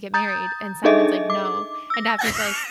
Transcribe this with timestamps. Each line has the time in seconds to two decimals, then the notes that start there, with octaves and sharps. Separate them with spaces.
0.14 A#5 D#6 G6 A6
0.84 D4 D#4 G#4 A4 D#5 E5
1.30 D6
1.90 E6 A#6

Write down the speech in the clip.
get married," and Simon's like, "No," and Daphne's like,